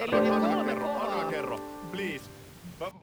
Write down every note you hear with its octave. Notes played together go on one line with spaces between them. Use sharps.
A3 D4 G4 C5 D5